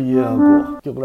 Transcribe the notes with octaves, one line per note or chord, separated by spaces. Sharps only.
C4
D4